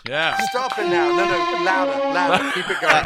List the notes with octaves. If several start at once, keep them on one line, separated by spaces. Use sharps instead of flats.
G5
F4
C#4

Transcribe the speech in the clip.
Yeah. Stop it now. No, no, louder, louder. Keep it going.